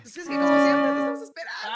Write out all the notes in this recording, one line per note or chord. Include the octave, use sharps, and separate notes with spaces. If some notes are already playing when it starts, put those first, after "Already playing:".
C#4 D5